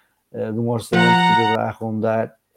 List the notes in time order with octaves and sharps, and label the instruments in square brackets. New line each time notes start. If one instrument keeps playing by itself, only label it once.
[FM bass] F3 [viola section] F#5 A#5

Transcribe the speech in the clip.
uh, de um orçamento que deverá rondar,